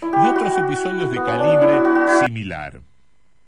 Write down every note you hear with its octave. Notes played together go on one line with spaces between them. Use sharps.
E4
G4
F#4
F#4
B3
C#4
D4
D4
E4
F#4
F#4
F#4
E4